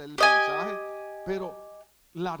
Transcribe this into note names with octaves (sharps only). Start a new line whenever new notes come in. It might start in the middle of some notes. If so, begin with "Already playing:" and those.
G4 D#5 G#5